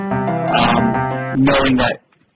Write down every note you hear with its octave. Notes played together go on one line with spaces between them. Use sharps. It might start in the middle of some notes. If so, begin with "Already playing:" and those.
Already playing: G3
C3
E3 F5
E5
E3 F5
G3
C3
C3
C4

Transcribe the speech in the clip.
um, knowing that